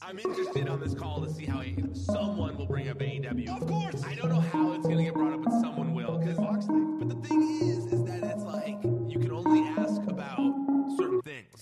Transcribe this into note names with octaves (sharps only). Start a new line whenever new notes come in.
F#4
C#3
F#2
D#3
F#2
F#2
G#3
F#2
C#3
C#3
E2
E3
C#3
E3
D#4
E3
D#4
A#3
E3
E3
G#3
D#4
A#2
D#4
A#2
A#2
G#3
G#3
A#2
A#2
D#4
G#3
F#3
C#4
C#4
F#4